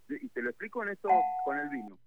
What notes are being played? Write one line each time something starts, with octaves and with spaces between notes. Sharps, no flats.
F5 F#5 A5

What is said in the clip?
Y te lo explico en esto con el vino.